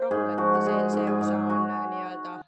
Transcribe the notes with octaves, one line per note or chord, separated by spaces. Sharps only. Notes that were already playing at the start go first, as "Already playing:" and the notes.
Already playing: C5
G#2 G#4
F3 F#4
F#4
G#3 G#4
G#2
G#4
G#2
F#4